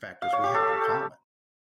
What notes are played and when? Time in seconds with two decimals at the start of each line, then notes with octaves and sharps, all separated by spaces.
0.22 F5
0.33 C#5
0.44 G4
0.54 A4